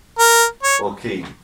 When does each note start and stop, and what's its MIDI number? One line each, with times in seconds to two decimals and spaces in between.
0.19 0.45 70
0.63 0.77 73